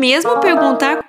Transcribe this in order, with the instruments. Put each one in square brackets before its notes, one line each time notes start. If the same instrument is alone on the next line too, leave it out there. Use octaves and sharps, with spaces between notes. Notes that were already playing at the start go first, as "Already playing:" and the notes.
[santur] A#3
C#4
E4
D#4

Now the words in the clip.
mesmo perguntar